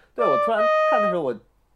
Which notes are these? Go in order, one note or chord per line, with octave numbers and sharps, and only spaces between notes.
D5
D#5